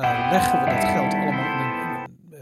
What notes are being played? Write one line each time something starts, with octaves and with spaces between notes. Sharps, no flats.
B3 E4 G4 C5 F#5
G5
F#5
F#5
D#3 G3 B3 E4 A4 E5
B3 E4 A4 C5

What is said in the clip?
leggen we dat geld allemaal in een, in, een,